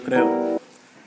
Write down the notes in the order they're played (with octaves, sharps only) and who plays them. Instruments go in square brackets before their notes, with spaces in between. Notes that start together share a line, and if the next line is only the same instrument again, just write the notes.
[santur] G3 B3 E4 A#4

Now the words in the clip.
creo.